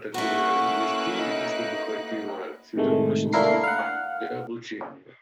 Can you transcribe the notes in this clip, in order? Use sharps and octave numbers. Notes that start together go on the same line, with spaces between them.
A3 A#3 C#4 E4 F#4 B4 C#6 F#6
D#4
A2 C3 D#3 G#3 A3
A3 A#3 D4 E4 A#4 C7
F5 F#5